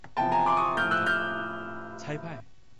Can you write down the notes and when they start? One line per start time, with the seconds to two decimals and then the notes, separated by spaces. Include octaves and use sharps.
0.17 E2 C3 F3 G5 A5
0.32 G#5 A#5
0.46 C6 D6
0.57 C#6 D#6
0.77 A2 F3 F6 G6
0.91 E6 F#6
1.06 F6 G6